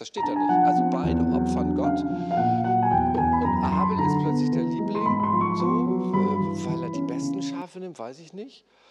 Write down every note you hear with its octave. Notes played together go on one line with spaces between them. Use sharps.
A#5
D4 A5
G#5
F3 F#5
F#5
C4
E2
F#3
D4
C#3 F5
F3
F5
A#2 F#5
F#3 F#5
G#5
E2 G5
E2 G#5
B5
F#2 A#5
A5
F#2 C6
B5
D3 A#5
B3
E3
G#3
C6
G#2 B5
B5
C6
F3
C#6
B3 C6
F#3
G2 B5
E3
E3
C#4
C#3